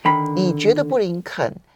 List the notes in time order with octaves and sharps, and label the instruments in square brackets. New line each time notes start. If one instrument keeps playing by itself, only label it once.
[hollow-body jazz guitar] D3 D#3 B5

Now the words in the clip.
你觉得布林肯